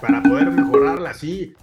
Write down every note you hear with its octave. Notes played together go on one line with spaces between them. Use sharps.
C#4
C#4
C#4
C#4
G#4